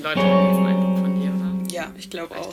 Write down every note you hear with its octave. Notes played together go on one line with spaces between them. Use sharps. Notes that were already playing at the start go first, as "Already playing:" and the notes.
F#3 G3 C4 G#4 C#5